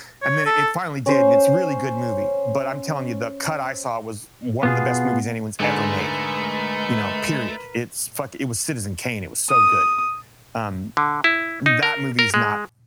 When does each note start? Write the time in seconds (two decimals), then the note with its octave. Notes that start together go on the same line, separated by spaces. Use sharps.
0.23 C#5
0.46 A4
1.06 C#4 C5
4.63 B2 B3 F4 G#4
5.60 G#2 D3 G#3 A3 A#4 B4 G#5
9.50 D#6
10.97 D3
11.24 E4
11.66 D#4
11.83 A#4
12.19 A#4
12.34 G#3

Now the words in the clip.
and then it, finally did, and it's a really good movie. But I'm telling you, the cut I saw was one of the best movies anyone's ever made. You know, period. It's fuck. It was Citizen Kane. It was so good. Um, that movie's not